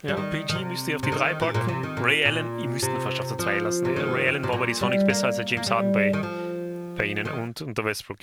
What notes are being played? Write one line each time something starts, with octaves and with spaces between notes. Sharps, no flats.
G3
D#3
D#3
C3
C3
D#3
A#2
A#2
C3
D#3
A#2
A#2
C3
F3
C3
D#3
C3
A#2
G3
A#3
A#3
G3
D#3
F3
D#3